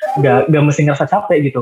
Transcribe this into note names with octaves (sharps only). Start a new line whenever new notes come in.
D#5
G5
G#5
G4
G#4